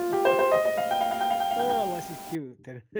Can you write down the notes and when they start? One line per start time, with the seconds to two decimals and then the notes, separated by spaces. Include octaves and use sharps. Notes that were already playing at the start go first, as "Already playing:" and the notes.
Already playing: F4
0.13 G4
0.25 C5
0.39 C5
0.52 D#5
0.65 D#5
0.77 F5
0.91 G5
1.01 F5
1.11 F5
1.21 G5
1.30 F5
1.40 G5
1.51 F5
1.59 G5
1.70 G5